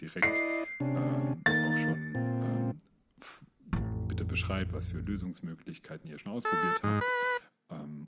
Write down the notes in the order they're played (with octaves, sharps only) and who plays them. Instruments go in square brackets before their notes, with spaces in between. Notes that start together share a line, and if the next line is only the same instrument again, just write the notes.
[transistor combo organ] E4 D5 D#5 [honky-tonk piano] C7
[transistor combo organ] C3 C#4 D4
[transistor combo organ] D#3 A#3 [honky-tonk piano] A6
[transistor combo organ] A#2 C4
[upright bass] A1 F2
[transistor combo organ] A4
G#2
B4